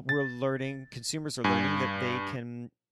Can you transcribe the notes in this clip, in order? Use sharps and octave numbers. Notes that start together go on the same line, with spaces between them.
A6
G2 G#5